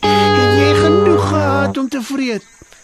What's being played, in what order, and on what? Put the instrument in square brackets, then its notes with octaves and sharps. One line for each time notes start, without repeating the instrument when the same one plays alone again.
[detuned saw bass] G2 [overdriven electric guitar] G#4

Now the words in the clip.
het jy genoeg gehad om te vreet?"